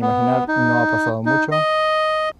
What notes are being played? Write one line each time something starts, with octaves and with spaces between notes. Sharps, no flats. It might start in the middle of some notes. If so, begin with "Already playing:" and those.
B3
D#4
D#4
D#5